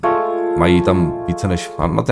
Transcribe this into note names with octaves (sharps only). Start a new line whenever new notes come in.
G#3 A3 F4 C#5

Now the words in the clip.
mají tam více než, máte